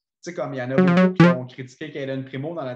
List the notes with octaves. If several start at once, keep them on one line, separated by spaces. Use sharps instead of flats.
F#3
F3
F#3
E3
F3